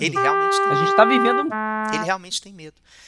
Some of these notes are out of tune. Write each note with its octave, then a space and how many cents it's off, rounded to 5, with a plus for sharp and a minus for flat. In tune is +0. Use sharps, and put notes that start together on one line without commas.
G4 +10
A3 -30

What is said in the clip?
Ele realmente tem a medo. gente está vivendo um... Ele realmente tem medo.